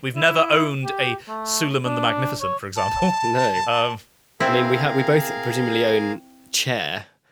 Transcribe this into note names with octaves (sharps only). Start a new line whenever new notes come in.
E4
G4
A3
D4
C#5
A5
C4 E4 G#4 A#4 F5